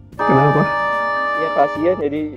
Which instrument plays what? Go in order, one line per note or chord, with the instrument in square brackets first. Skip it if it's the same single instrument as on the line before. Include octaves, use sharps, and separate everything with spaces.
[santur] D#4 G#4 [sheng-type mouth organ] D5